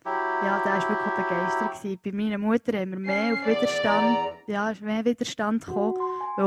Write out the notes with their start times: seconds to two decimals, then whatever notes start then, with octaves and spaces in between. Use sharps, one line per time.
0.06 F#3 E4 G4
3.06 C#4 C7
3.45 E2 D5
3.86 E2 A#5
5.68 F#4
6.00 C6
6.21 G#5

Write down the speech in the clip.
ja, da war wirklich begeistert. Gewesen. Bei meiner Mutter haben wir mehr auf Widerstand, ja, ist mehr Widerstand gekommen, weil